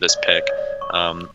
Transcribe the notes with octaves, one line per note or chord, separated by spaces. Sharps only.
D5
C#5
D5
C#6